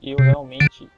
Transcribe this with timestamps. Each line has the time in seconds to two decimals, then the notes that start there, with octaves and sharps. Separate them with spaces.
0.18 C3
0.60 D3